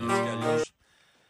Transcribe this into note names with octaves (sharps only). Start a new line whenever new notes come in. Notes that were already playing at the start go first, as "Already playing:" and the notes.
Already playing: A#2
G3
D#3